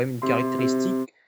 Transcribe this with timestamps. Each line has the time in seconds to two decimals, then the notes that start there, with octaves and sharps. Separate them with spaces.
0.22 C3 C6
0.58 C3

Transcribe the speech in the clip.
même une caractéristique